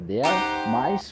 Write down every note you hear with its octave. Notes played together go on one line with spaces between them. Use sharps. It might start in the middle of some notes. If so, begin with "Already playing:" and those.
D#4 G4 C5 F#5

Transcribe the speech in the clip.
dela, mas